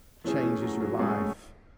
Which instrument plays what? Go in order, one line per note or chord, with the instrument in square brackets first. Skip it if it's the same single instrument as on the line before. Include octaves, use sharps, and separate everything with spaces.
[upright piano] E3 [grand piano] A3 C#4 G#4
[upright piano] E3
F#3
F#3
F#3
[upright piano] G#3 [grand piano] A3 C#4 G#4